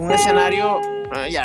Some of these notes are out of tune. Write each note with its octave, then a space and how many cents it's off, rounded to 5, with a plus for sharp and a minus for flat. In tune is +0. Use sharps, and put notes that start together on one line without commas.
G#4 -35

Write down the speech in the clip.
un escenario, eh, ya